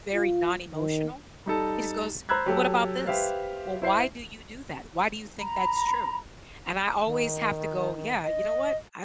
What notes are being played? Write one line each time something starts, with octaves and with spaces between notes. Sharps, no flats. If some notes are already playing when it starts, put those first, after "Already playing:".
F4
D#3
G3 D#4 A4
C5 A#5 B5 E6 F#6 G#6
F#3 G4 A4
G4 B4 C5 E5 F5
E4 C5 C7
A#5 B5
D#3
D#5